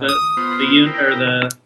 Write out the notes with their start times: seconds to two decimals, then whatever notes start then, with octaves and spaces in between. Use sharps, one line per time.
0.09 D#6
0.37 B3 F4 C5
0.86 E4 A#4 G5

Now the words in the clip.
the the un, or the